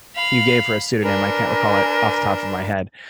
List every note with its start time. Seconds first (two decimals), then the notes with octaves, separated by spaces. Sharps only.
0.16 F5 B5
1.02 D4 A#4 B4 G#5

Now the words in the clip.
you gave her a pseudonym. I can't recall it off the top of my head,